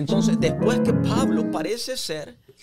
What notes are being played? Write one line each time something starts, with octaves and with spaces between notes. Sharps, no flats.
E3 A3 A#3
D#2 C#3 F#3 F4 D#5
D3 F#3 A3 E4 B4 C5
F#2 B2 E3 G#3 B3 C#4
F#3 A3 D#4 E4 G#4
D#4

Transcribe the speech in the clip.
Entonces, después que Pablo parece ser,